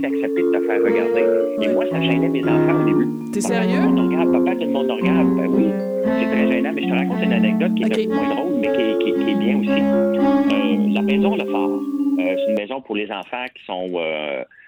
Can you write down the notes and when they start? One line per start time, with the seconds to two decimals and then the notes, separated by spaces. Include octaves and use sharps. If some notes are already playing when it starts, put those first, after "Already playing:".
Already playing: C#4
0.10 A4
0.37 F4
0.63 A#4
0.88 A#3 A4
1.14 C#5
1.40 D4
1.66 F#4
1.91 E3 C#4
2.17 G#4
2.43 D#3 F4
2.69 D4
2.95 A#3
3.21 A#3
3.47 F#3 G#4
3.73 C4
3.98 F4
4.24 C5
4.51 A#3
4.76 G4
5.02 F#3 C4
5.28 G#4
5.53 G3 C5
5.80 C5
6.05 A3 C4
6.31 F4
6.57 C#4
6.83 F#3
7.08 F#3 A3
7.34 D#4
7.61 A3
7.86 A4
8.12 C#4 D4
8.37 C#5
8.64 C#4 A4
8.90 F4
9.15 G#3 C#4
9.41 G#3
9.67 C#4 C#5
9.93 F4
10.19 C#4 D4
10.45 A3
10.70 G#3
10.96 G4
11.22 C5
11.48 D4
11.74 C#4
12.00 C#4
12.26 C#5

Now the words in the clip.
d'accepter de te faire regarder. Ouais. Et moi, ça gênait mes enfants au début. T'es Papa, sérieux? Tout le monde nous regarde. Papa, tout le monde nous regarde. Ben oui, c'est très gênant. Mais je te raconte une anecdote qui est Ok. un peu moins drôle, mais qui est, qui est- qui est bien aussi. Euh, la maison Le Phare, euh, c'est une maison pour les enfants qui sont euh,